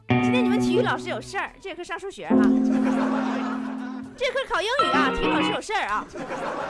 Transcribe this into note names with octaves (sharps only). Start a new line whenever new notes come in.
B2
A3 C4 F#4
F4 D#5 E6
F#3 C4 G4
A#4
F#3 D#4 F#4
C#3 F#4 G#4 B4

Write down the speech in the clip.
今天你们体育老师有事儿，这节课上数学啊，这课考英语啊，体育老师有事儿啊，